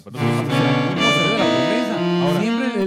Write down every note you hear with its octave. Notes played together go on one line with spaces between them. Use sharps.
A#2 D3
B2 D3 C#4
E2 C#4 D5
B3 D#4 E4
F3
A#3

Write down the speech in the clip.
Pero no sé qué Sí, pasa o sea, aquí. no hemos salido de la pobreza. Ahora, Siempre